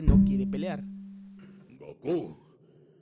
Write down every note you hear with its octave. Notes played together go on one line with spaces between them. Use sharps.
G3 F4